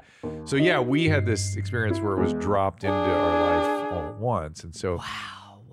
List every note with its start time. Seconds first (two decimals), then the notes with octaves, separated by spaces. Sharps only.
0.23 D#2
0.60 D#4 F#4 D#5
1.07 G2 C7
1.90 E4
2.17 E2 G#3
2.85 D4 G#4